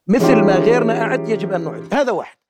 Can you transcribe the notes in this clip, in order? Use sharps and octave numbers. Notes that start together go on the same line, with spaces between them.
E3 G#3 C#4 D#4 F4 G4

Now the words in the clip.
مثل ما غيرنا أعد يجب أن نعد. هذا واحد.